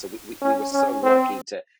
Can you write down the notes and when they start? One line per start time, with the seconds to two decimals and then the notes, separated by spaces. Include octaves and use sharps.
0.42 C#4
0.73 C#4
1.04 C4